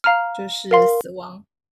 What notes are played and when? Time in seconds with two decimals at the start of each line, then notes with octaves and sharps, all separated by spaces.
0.04 F5 A#5 F6
0.71 A#4 F5 C6